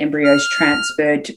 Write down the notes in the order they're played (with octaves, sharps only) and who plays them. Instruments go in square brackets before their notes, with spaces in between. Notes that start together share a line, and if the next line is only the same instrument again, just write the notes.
[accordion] F6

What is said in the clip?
embryos transferred